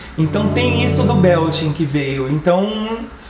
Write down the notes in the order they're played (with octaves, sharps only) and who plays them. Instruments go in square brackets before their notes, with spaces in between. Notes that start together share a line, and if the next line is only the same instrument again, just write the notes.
[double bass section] F#2 D3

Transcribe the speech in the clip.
Então tem isso do belting que veio. Então.